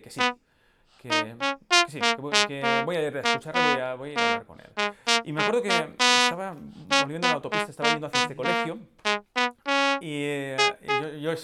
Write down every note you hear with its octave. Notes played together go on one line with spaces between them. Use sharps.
B3
D#4
C#4
F4
A#3
G#3
A#3
A#3
B3
A#3
G#3
A#3
G#3
A#3
B3
C#4
B3
G#3
A#3
B3
A#3
G#3
B3
C#4
G#4
G#4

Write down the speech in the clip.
que sí, que, que sí, que voy, que voy, a ir a escucharle, voy a, voy a ir a hablar con él. Y me acuerdo que estaba volviendo a la autopista, estaba yendo hacia este colegio y eh, yo, yo, es